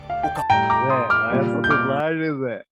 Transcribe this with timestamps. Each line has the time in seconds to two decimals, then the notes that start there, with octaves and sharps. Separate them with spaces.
0.10 F5
0.23 G5
0.37 A5
0.50 A2 G3 G5 A#5
0.70 A#5 D6
0.90 C6 D#6
1.10 D6 F6
1.30 A#2 G3
1.64 G6
1.70 D6 F6